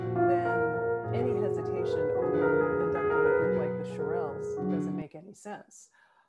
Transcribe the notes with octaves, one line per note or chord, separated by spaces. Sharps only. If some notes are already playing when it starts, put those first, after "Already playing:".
Already playing: A#2 F3 F#4
F4
A#4
A#4
A#2 F3 G#4
F#4
G#4
F#4
G#4
F#4
A#4
B4
B4
A#4
F#4
D3 F3 G#4
B4
A#4
G#4
G#4
G#4
A#4
B4
B2 F#3
G#4
A#4
G#4
D3 F#3 F#4